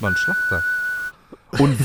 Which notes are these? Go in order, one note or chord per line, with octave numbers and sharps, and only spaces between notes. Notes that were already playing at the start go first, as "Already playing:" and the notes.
F#6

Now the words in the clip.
man Schlachter? Und